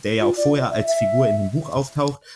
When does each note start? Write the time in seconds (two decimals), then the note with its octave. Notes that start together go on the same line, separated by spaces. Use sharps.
0.20 F4
0.37 D5
0.71 E5
0.88 E5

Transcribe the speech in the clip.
der ja auch vorher als Figur in dem Buch auftaucht,